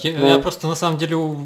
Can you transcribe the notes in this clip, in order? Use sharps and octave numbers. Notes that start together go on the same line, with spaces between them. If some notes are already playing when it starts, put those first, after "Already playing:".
C#3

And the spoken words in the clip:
я, я просто на самом деле